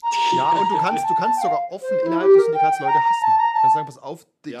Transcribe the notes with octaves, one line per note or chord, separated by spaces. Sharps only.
A#5
A5
G5
A5
A5
G5
F5
C5
E4
G4
A#4
G5
G5
A#5
A#5
A5
A#5
A5